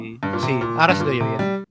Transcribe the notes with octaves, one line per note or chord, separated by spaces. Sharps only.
G2
A#2
C3
A#2
G2
A#2
C3
G3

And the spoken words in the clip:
y- sí, ahora se te oye bien.